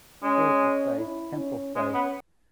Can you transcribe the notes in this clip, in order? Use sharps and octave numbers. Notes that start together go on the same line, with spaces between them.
G#3 C#4
E4
C#4
G#3 C#4
B3